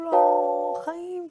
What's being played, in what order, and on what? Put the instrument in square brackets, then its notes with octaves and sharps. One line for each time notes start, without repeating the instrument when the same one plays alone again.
[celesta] F#4 B4 C#5 F5 G5 A5